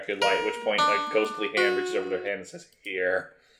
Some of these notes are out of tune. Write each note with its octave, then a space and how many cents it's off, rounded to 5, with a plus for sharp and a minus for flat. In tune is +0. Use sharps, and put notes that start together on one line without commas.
A#4 +30
D4 +20
F#4 -25